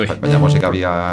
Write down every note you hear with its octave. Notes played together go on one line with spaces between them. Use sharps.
D3